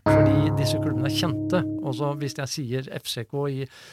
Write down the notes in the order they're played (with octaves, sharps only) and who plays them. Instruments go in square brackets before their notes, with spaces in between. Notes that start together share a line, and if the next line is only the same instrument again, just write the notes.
[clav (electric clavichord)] C#2 G#2 [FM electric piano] D#4